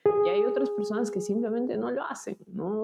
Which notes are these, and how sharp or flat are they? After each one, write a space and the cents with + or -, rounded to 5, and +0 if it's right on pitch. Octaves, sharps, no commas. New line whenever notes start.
G#4 -10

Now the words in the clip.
y hay otras personas que simplemente no lo hacen, ¿no?